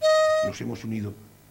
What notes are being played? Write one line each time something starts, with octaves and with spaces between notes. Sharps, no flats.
D#5